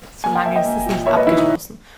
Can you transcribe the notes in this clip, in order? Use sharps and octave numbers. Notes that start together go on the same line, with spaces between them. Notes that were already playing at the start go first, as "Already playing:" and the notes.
A#3 G#5
G5
A#3 E5
D#5 G5
A#3
A#2
A#3 C#5 E5
B4 D#5
D#3 E4
D#4